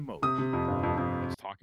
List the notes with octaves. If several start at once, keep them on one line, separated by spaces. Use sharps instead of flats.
C3 D#6
C3
F2
G1
F2
F2